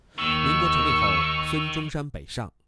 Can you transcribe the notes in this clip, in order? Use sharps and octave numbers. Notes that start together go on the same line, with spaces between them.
D#2 D#3 C#6 E6